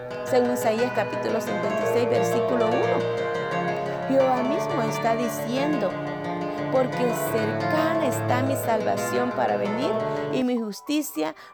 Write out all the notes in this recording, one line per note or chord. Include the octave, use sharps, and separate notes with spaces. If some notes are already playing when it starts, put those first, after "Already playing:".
Already playing: B2
G#3
B2
B2
G#3
G#3 B4
B2
B2
G#3
F3 C5
A3
C#5
A#2
A#2
F3 C#5
A3
A#2
D5
A#2
C#5
F3 C5
G#3 C5
C#3 C5
C#3 C5
F3 C#5
G#3
C#3
C#3
F#3 D5
A3
D5
D3
D3 D5
F#3
D5
A3
D3
D3
F3 C#5
G#3
D3
D3
F3
G#3
D3
D3
F3 B4
A3
B4
A2
F#4
A2
F3 F4
A3
A2
A2
G#3
B2
B2
G#3
G#3 F4
B2
B2
G#3
F#3 A4
A3
D3
D3